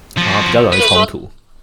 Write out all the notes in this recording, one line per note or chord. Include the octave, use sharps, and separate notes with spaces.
F3 F#4
B4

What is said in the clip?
啊，比较容易冲突。